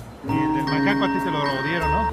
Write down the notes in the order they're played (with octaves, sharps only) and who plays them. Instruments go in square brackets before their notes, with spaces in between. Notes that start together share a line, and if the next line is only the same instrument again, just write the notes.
[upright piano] C#3
[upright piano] D#3 [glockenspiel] A#5
[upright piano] C#3 [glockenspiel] C#6 G6 A#6
[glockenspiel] A#5
C#6 G6 A#6
A#5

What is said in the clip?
Y el del macaco a ti te lo dieron, ¿no?